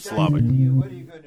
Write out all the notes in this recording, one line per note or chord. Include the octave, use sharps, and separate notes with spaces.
D#3
D3
A#2
C3